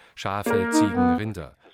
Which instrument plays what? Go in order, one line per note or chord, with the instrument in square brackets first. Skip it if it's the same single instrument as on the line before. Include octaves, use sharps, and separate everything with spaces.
[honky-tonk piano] A#3 A#4
[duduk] D#4
B3